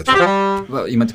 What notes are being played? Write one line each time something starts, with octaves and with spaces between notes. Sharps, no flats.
C4
G4
F3
G3